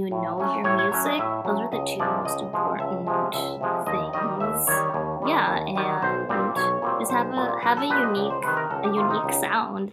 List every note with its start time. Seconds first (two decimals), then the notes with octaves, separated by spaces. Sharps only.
0.11 A2
0.38 F#3 A3 C#4
0.64 A2 C#5
0.79 C#5
0.92 F#3 A3 C#4 C#5
1.06 D#5
1.19 A2 E5
1.45 F#3 A3 C#4
1.72 C#2 D#5
1.99 C3 F3 G#3 D5
2.25 C#2 D#5
2.53 C3 F3 G#3
2.79 C#2 E5
3.07 C3 F3 G#3
3.33 C#2 E5
3.61 C3 F3 G#3
3.87 D#2 D#5
4.13 D#3 G3 D#5
4.40 D#2 E5
4.67 D#3 G3 C#5
4.94 D#2
5.22 D#3 G3
5.48 D#2
5.75 D#3 G3
6.02 B1 C5
6.29 A#2 G3 C4
6.56 B1 C#5
6.82 A#2 G3 C4
7.10 B1 C5
7.37 A#2 G3 C4
7.63 B1 B4
7.77 A4
7.90 A#2 G3 C4 B4
8.03 D#5
8.17 C#2 D5
8.30 C5
8.43 C3 D#3 B4
8.57 A#4
8.71 C#2 A4
8.84 G4
8.97 C3 D#3 F4
9.11 D#4
9.24 C#2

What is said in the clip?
you know your music, those are the two most important things. Yeah, and just have a have a unique a unique sound.